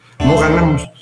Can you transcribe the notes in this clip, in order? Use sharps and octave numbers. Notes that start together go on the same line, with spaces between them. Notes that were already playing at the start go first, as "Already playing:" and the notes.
D2 D3 A3 D4 A4 C5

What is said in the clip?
no ganamos.